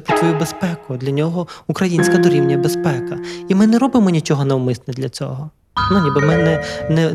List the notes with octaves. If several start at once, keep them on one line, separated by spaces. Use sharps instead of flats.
D#4 G#4 E5 G5 G#5 A#5
F3 G#6
D2 G2 B5 D#6 F6
A4 A#6
F#1 D#2 D5
E2 C3